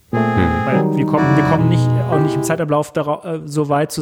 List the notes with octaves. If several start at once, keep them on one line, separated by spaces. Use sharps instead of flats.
A#2 A3 C4 G#4
D#3 F#3 G3 D#4
F2 C#3 E4 F#4 D5
B2 G#3
E4 G4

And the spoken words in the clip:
Mhm. Weil wir kommen, wir kommen nicht, auch nicht im Zeitablauf darauf, äh, so weit zu